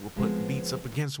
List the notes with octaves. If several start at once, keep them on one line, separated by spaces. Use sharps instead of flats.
F3 G#3 B3 C4 G#4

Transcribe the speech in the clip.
We'll put beats up against